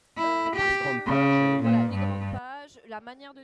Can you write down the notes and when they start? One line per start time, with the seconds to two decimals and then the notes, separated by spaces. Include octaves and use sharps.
0.17 E4
0.56 G4
1.07 C#3
1.63 A#2
1.93 G2